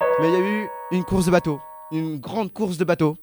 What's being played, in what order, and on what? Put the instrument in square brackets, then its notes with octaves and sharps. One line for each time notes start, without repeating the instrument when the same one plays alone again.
[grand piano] B4 C#5 D#5 [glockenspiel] A#5